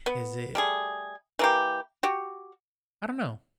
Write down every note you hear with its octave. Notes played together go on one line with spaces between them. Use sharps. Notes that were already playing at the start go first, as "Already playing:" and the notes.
B3
G3 A3 G#4
E3 A#3 G4
F#4 G4